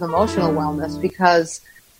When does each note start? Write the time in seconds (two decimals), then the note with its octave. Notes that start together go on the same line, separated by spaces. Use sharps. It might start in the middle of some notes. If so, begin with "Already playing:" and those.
0.08 A#4
0.16 F2 A4
0.27 E4
0.37 E3 G3 D4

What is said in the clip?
emotional wellness because